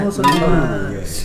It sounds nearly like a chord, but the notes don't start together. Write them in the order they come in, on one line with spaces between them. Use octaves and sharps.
B3 F#4 F4 A#3